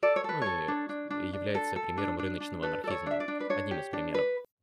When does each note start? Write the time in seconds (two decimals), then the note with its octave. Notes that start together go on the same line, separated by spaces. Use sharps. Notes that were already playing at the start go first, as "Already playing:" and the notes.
0.03 A4 D5
0.16 C#5
0.24 A4 B4
0.42 A4 C#5
0.68 D4
0.89 D4
1.10 D4
1.33 D4
1.55 A4
1.76 A4
1.97 D4
2.19 D4
2.40 D4
2.63 A4 B4
2.84 A4 D5
2.91 C#5
3.06 D4 E5
3.20 D5
3.28 D4
3.40 B4
3.50 D4 C#5
3.71 G4
3.93 D4
4.14 B4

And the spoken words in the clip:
Ну и является примером рыночного анархизма. Одним из примеров.